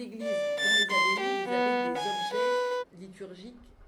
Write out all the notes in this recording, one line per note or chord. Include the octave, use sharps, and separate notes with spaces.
D5
A6
C6
G4
B3
G#5
B4